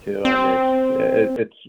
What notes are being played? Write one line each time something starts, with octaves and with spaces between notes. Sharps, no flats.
C4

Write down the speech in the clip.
to, and it's it, it's